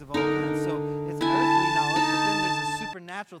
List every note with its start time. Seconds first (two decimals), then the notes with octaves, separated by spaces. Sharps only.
0.14 D3 D#4 A#4
1.21 E4 G#5 A5
1.96 D#4